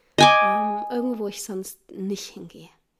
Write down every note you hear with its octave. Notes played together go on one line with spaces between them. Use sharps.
D#5 G#5 D6